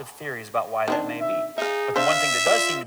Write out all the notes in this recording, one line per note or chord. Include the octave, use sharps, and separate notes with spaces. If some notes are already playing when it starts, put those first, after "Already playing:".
D#3 C4 D4
E5
D#4 G#4 E5 F5
D4 C5 E5 F5
F4 D5